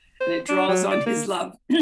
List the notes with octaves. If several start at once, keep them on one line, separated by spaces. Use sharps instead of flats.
C5
D4
F#3
D5
A#3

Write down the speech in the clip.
And it draws on his love